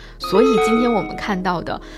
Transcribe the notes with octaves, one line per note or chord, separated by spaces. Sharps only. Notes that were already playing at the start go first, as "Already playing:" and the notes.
D#6
A4
D#6
F#5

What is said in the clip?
所以今天我们看到的，